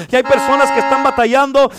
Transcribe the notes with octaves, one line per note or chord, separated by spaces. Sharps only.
C#4 G#5 A#5 C6 E6 F6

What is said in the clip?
Que hay personas que están batallando.